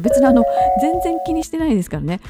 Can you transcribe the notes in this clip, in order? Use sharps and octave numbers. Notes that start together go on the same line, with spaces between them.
D#5
C#5
F5
F5
F#5